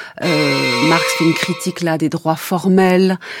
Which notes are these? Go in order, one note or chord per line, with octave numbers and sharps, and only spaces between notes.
A#4 C5 C#6 D#6 E6 C7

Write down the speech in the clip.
Euh, Marx fait une critique là des droits formels.